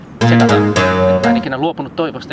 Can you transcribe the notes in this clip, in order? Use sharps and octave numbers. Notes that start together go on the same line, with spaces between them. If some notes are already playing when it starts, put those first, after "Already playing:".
A#2 A#3
A#3
G#2 G#3
F#2 F#3
A#3